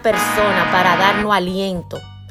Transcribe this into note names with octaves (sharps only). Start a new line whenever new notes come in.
A#2 G#3 B3 D#4 G#4
A#4
A#4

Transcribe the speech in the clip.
persona para darnos aliento